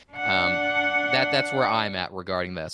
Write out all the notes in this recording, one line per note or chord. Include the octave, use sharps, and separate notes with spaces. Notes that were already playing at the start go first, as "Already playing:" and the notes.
D4 F#5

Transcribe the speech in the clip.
um, that that's where I'm at regarding this.